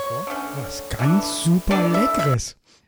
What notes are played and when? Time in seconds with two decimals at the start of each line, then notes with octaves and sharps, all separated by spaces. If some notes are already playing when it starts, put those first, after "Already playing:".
Already playing: C#5
0.27 D3 A3 C#4
0.99 E3 A3 D4
1.71 E3 A3 D4 D5
1.94 E5
2.19 E5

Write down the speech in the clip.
vor? Was ganz super Leckeres.